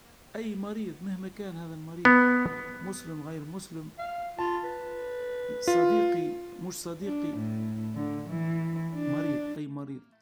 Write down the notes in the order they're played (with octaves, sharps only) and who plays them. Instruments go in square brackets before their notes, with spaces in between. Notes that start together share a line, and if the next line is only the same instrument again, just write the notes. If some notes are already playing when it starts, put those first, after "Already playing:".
[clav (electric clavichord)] B3
[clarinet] F5
[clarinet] F4 [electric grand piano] A5
[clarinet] B4
[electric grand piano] F4
[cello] D4
A2
D3
E3
D4